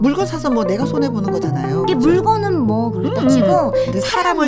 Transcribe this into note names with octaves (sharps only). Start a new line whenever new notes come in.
B2 D#5
D#5
D5
C5
A2 E3 B4
A#4
G4
C3 E3 F#4
G4
A4
A2 E3
A2 E3
A2 E3 D#5
D5
C#5
C5
A#2 C5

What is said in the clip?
물건 사서 뭐 내가 손해 보는 거잖아요. 이게 그쵸? 물건은 뭐, 그렇다 음, 치고. 음. 사람을